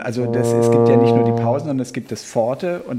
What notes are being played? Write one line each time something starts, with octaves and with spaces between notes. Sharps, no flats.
A#2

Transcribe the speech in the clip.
Also das, es gibt ja nicht nur die Pausen, sondern es gibt das Forte und